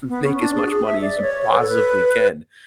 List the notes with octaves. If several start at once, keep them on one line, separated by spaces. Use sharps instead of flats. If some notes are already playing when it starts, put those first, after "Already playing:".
B3
C#4
D4
G#4
F#4
G#4
E5
D5
B4
C#5
C#5
B4
A4
B4